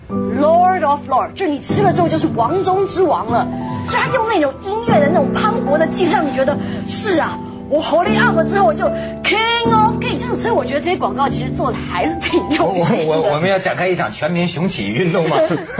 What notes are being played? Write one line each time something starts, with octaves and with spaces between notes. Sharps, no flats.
G2 G3 B3 D6
A1 G2 D3
E6
D6
D6
E1 E2 B2 B5
E5
G5
A5
B5
E6
D6
B1 B2 A3
G5
A1 G2 G3 B3
A5
D2 D3 A3
E5
E2 B2 A3
E5
E1 D2 D3
G5
B5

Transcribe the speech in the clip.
Lord of Lord，就是你吃了之后就是王中之王了，所以他用那种音乐的那种磅礴的气势，让你觉得是啊，我 Holy up 之后我就 King of King，就是所以我觉得这些广告其实做的还是挺用心我我我们要展开一场全民雄起运动吗？